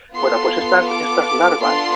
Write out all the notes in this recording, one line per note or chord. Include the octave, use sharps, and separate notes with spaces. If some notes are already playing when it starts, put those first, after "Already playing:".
B3 F4 A4 C6
D6
B3 D4 F4 A4 C6